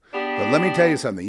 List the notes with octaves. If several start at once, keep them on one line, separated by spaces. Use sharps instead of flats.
B3 D4 G4 G#4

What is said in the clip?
But let me tell you something.